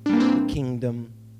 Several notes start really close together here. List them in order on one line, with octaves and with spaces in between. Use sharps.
D4 G3 A#3 E3 C4